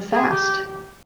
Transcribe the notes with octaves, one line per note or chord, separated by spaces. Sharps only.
G#4
G4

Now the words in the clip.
fast,